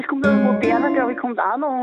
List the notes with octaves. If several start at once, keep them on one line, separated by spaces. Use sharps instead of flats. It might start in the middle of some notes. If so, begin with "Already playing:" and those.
G3 G#3 C#5
C#4 D4 E4 F4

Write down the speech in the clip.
es kommt noch ein moderner, glaube ich, kommt auch noch.